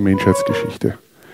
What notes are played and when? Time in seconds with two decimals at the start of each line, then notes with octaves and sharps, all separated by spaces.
0.13 B4
0.31 C#5
0.50 A#4